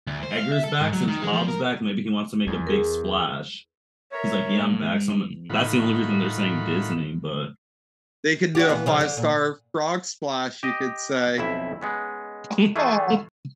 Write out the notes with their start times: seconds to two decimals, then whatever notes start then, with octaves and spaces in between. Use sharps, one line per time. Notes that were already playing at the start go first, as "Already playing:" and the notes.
0.07 D2
0.23 C5
0.38 F5
0.52 E5
0.64 A4
0.81 G#2
0.93 F#3
1.08 D#3
1.22 G#3
1.33 F3
1.48 A#4
2.47 E2
2.67 G#4 A#4
4.12 A#4 C#5 E5
5.50 A2 D#3 F4 F#4 B5
8.55 D4 F#4 G4
8.69 A#2 E3 B3
8.86 C#3 F3 F4
9.01 D3
9.17 A#2
10.63 G4 D#5
11.38 B1 F2 E4 E5
11.81 G#3 B3 C#4
12.76 E3 A3 F4 G#4 A4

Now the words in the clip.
Iger's back, since Bob's back, maybe he wants to make a big splash. He's like, yeah, I'm back. So I'm- Mm. that's the only reason they're saying Disney, but They could do a five star frog splash, you could say. Oh,